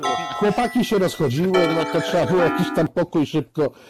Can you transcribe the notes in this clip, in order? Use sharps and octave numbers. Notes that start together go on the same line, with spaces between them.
F5 F#5 G#5 C6 E6
B6
D4 G#4 B4 E5 A5
C4 D4 D#4 F#4